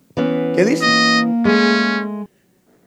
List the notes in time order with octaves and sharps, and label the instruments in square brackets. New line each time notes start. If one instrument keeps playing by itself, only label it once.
[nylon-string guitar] E3 B3 C#4
[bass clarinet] A#3 [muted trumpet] D#5
[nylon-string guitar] G#3 A3 [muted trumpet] C#4